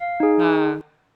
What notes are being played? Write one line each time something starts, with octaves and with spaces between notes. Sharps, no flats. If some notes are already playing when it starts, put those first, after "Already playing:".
Already playing: F5
D#4 G#4